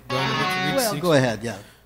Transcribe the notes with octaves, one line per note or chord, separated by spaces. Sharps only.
C#4
F#3
A3
D#3
F#3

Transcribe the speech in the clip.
do you want me to read Well, six? go ahead, yeah.